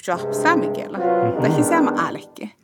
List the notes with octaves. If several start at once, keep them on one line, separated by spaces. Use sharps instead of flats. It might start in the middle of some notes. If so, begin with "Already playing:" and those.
G2 C3 G#3
C3 F#3 C4 F4 F#4 B4
E2 B2 D#3 G3 G#3 D4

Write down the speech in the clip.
sahp saamikiela. Mhm. Tämä on sama älekki.